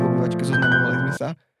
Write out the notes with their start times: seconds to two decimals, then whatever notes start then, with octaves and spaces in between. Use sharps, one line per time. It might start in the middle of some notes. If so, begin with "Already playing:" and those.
Already playing: A#2 F3 A3
0.53 G6
0.62 F#6
0.72 G6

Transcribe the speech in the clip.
v obývačke, zoznamovali sme sa,